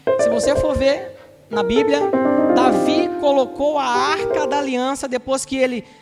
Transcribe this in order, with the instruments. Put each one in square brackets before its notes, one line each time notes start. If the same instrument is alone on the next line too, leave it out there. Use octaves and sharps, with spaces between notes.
[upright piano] C5
D5
D5
C5
C5
A#4
A4
G4
C4
D4
D#4
F4
G4
G4
D#4
F4
G4
G4
A#4
C5